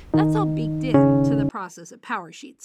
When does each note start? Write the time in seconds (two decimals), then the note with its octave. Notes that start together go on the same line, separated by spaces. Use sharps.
0.14 D#3 D#4
0.94 C#3 C#4